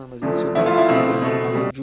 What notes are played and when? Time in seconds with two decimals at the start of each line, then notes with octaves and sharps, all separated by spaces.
0.22 E2 D3 F3 A3 D4
0.55 E2 D3 F3 A3 E4
0.66 F4
0.78 E4
0.88 B2 A3 C4
1.21 B2 A3
1.54 B2 G3